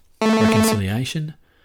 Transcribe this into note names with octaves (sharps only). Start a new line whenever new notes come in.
A3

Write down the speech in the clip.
reconciliation,